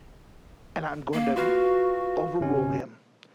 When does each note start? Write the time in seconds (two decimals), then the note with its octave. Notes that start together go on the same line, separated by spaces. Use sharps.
1.13 A#3
1.36 F4 F#4 B4 F5
2.40 G1 C3 C#4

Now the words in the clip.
and I'm going to overrule him.